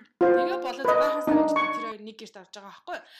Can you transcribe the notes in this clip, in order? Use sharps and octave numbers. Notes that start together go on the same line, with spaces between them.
F4 C5
B4 D#5
D4 D#4
C#6